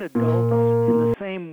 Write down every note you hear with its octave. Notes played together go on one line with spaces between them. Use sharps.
A#2
A#3
A#2